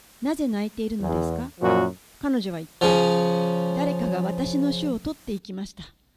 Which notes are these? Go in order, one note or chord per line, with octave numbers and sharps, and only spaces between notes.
E2
F#2 A#2 F3 F#4
C#3 F3